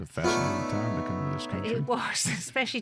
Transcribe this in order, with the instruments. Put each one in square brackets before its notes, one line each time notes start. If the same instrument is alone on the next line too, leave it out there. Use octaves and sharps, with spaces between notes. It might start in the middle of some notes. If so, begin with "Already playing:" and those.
[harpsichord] A3 B3 [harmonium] D#4 C#5 E5 [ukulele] F4 D5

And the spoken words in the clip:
a fascinating time to come to this country. It was, especially